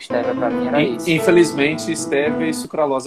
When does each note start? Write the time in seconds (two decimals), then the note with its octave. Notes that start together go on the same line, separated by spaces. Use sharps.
0.10 A2 C4
0.23 C4
0.37 E3 C4
0.50 B3
0.64 A2
0.91 E3
1.18 A2 A3
1.45 E3
1.72 A2
1.98 E3
2.25 A2 B3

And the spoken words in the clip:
Stevia para mim era esse. Infelizmente, Stevia e sucralose